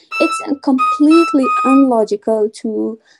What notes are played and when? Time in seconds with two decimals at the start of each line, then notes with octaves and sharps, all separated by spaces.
0.12 E6
0.79 D#6
1.11 E6
1.44 D#6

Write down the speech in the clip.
It's completely unlogical to